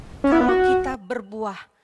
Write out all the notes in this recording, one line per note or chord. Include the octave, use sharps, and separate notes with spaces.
C#4
E4
B3
F#4